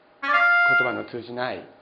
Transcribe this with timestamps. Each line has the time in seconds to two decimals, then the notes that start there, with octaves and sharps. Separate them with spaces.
0.23 C#4
0.28 D5
0.33 F5